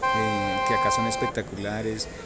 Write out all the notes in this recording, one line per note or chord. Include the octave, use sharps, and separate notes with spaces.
C5 G5 C6